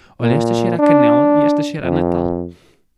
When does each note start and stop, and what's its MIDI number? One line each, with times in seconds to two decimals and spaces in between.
0.21 0.76 46
0.79 1.77 62
1.84 2.47 41